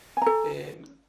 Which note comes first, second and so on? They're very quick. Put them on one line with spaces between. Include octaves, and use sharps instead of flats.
G#5 A#5 A4